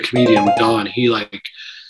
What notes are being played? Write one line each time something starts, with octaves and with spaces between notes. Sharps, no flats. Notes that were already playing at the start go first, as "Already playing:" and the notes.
D#5
C5
G#5
F5
G#5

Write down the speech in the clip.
comedian with Don, he like